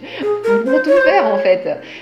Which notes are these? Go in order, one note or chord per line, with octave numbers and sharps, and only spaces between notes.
G#4
A#4
C5
C#5
C5
C#5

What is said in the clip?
pour tout faire en fait.